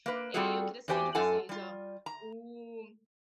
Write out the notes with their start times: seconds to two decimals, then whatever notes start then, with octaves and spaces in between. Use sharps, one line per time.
0.06 A#3 B4
0.34 G3 C4 F4 F#4 G#4 A4
0.88 E2 F#4 G4 C5 G#5
1.15 F#2 F4 A4 F#5 G#5
1.49 G3 F4
2.06 A#5